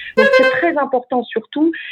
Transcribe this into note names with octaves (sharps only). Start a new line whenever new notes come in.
C5
C#5
C5
C5